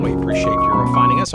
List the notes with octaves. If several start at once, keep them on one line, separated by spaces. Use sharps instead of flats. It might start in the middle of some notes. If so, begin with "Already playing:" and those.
Already playing: C#2 C#3 F#3 A#3
D#5
C#6
C#6
B2 F#3 C#4 B5
C#6